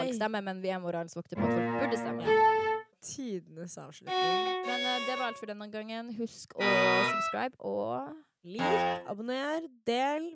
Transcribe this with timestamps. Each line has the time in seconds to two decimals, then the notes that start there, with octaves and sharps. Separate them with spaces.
1.38 A#2
2.26 A4
4.08 F#4
4.64 C#5
6.60 B2 A#4 B4 B5 D#6
7.06 E5
8.59 F2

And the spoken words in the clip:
folk stemmer, men vi er moralens voktere på at folk burde stemme. Ja. Tidenes avslutning. Men uh, det var alt for denne gangen. Husk å subscribe og Lik, abonner, del.